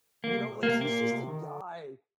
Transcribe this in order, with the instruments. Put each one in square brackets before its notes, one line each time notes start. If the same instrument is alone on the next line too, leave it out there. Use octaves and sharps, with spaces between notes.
[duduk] D3 [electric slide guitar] A#3
[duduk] C3
A#2
[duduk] C3 [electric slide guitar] A#3
[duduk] C3
[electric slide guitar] A#3
[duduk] A#2
A#2
C3
D#3
D3